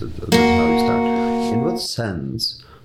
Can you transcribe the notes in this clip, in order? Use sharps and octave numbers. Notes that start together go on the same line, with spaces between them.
A#3 F#4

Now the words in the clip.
That, that's how we start. In what sense